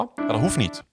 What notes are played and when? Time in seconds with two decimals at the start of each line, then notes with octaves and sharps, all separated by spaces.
0.18 D4 E4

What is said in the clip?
Maar dat hoeft niet.